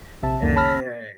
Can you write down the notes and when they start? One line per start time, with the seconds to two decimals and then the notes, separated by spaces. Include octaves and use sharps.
0.22 A#1 C3 E5 A5
0.42 C#2 F#2 D#3 A#3
0.56 A5 B5 E6 F6 A#6 B6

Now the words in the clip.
É...